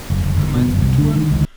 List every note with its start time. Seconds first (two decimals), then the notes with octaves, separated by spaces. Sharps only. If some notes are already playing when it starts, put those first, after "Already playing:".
0.10 F#1
0.24 F#1
0.36 G1
0.55 B2
0.68 F#1
0.81 C2
0.98 D3
1.16 D#3
1.31 C#2